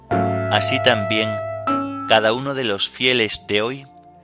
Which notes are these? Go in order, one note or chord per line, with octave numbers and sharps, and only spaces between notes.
G#2 F#3 A3 C#4 E5 F5
C#4 E6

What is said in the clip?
así también cada uno de los fieles de hoy